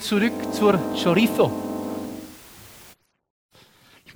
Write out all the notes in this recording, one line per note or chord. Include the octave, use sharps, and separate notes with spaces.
G2 A3 B3 C4 D#4